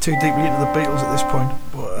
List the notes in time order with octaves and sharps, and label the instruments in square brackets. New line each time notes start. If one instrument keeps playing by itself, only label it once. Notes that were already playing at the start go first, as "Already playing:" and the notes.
[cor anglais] C4 [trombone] D4 [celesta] G5 B6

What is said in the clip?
too deeply into the Beatles at this point. But